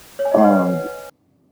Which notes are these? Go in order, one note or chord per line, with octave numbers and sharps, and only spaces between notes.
C#5
G#5
D#5
F#5
B4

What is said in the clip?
um,